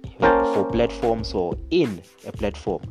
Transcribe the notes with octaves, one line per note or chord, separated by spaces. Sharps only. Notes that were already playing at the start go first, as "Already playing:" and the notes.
A#3 C#4 A#4 C5 G5 A5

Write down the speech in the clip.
Uh, for platforms or in a platform.